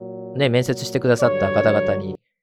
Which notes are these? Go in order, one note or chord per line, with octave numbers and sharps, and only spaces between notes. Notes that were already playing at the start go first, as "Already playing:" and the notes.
Already playing: A#2 F#3
G2 D3 F#3 C#5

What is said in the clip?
ね、面接してくださった方々に